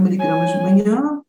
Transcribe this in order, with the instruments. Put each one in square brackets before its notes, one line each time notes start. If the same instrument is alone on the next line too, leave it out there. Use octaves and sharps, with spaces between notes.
[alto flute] C#5 [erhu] G#5